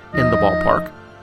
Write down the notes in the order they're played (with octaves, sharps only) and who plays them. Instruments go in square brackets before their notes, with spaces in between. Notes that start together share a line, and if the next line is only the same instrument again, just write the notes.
[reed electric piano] D#2 F3 [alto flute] D#4 [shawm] D#5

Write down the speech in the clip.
in the ballpark